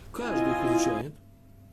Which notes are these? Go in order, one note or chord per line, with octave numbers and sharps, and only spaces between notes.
C4 E4 F4 D#5 G#5